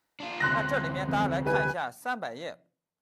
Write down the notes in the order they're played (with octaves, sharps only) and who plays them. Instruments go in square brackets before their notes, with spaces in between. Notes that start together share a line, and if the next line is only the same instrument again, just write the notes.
[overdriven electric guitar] D4 F4
[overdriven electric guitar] D2 C3 [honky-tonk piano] C6 F#6 A#6
[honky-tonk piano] F2
G4 B4 G#5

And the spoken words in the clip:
那这里面大家来看一下三百页，